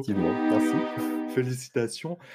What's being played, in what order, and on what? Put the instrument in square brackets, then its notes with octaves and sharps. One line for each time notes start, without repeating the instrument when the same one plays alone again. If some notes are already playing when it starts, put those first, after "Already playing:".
[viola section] B3 D#4 G4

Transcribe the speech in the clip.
Effectivement, merci. Félicitations.